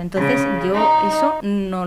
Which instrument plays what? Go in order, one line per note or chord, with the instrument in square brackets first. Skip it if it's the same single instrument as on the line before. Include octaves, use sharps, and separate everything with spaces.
[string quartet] C#3
D#4